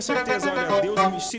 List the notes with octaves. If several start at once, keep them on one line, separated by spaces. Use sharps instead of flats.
C#4
B3
B3
C#4
B3
G3
F#3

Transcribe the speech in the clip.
certeza, olha, Deus, se